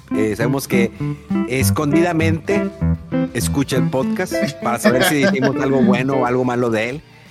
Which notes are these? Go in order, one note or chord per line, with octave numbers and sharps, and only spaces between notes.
C4 E4
D3
G3 E4
D3
G3 E4
G2
G3 E4
G2
G3 E4
E2
E3 C4
E2
E3 C4
A3
E4 C5 E5
A3
E4 C5 E5
G3
D4 A4
G3
D4 A4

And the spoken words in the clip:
Eh, sabemos que escondidamente escucha el podcast para saber si dijimos algo bueno o algo malo de él.